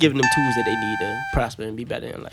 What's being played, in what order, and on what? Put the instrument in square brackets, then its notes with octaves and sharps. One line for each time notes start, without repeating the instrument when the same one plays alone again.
[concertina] G5 [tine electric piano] A5